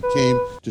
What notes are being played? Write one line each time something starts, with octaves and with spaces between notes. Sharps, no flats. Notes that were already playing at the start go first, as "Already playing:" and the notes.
B4